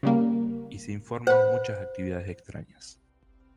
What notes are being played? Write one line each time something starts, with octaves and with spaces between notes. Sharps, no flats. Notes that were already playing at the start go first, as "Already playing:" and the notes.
C#3 G3 A#3
B4 C5 F#5